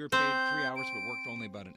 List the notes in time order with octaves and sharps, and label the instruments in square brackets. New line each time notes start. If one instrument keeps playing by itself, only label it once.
[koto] C4 C5 [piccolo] G6
[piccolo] D7